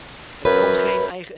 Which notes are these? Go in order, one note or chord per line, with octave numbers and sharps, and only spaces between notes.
F#2 B4